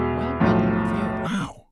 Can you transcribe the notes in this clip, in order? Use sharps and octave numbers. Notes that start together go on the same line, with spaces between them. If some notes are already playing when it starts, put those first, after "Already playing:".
Already playing: E2 B2 G#3
B1 A2 F3